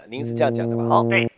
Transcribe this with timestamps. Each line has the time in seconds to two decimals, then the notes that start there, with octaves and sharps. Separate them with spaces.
0.18 A#2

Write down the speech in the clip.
您是这样讲的吧？哦，对。